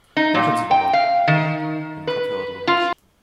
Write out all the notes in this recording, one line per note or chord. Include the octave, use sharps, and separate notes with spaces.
D#4
A#2
G5
F5
D#3
B4
F4